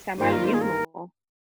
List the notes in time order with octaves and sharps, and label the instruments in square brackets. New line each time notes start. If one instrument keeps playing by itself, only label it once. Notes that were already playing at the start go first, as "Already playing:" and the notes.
[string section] G2 D#3 G3 A#3 F4 [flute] C5
[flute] A#4
C5
G#4
A#4